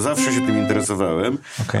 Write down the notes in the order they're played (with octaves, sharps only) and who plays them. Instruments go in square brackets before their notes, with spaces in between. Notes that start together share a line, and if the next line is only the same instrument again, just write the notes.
[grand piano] C4 [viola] C5
[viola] E5